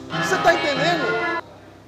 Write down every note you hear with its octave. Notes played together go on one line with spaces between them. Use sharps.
D#2 G#2 D#3
C3 A#3
G#3 C#5
D#3
A3 F4
E4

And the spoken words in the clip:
Você está entendendo?